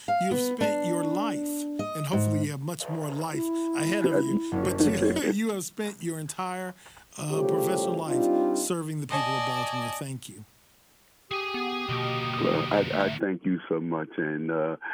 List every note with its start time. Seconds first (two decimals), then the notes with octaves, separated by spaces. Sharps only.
0.08 F5
0.31 B3
0.61 D4
1.79 D#5
2.13 G#2
3.31 E4
4.52 F#1 C#4
7.30 A2 C#3 F3 G3 G4
8.07 G3 C4 D4 D#4 F4
9.11 D5 D#5 G#5 A5
11.32 G4 G#4 G#5 D#6
11.54 B3
11.89 B2 D3 A#3
12.93 A3